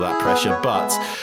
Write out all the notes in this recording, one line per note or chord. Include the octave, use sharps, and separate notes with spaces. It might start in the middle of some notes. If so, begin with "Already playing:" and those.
Already playing: E4
G#4
B3 B4
B3
C#5
B3
G#3 E5
G#3 B5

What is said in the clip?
that pressure, but